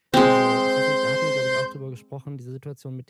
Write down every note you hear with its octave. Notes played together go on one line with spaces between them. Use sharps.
G#3 C4 C5 C6 G6